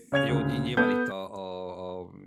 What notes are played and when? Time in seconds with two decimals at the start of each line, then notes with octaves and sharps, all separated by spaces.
0.12 C#3 C#5 G#6 F7
0.29 D2 C#3
0.77 B3 A4 G6